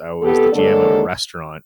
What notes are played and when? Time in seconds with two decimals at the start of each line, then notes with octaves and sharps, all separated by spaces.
0.22 C3 B3 G4 A4
0.53 D3 G#3 A#3 D4 A4 C#5